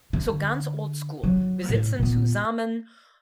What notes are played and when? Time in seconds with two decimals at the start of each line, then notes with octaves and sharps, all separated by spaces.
0.13 D3
1.24 F#3
1.69 A2
1.99 A#2 B3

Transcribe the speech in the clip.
so ganz oldschool, wir ah, sitzen ja. zusammen